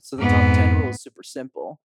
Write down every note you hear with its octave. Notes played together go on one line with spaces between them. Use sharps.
F2 G#2 B3